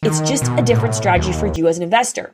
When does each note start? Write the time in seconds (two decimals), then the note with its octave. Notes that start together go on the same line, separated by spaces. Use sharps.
0.03 D#3
0.42 B2
0.71 A2
1.16 D#2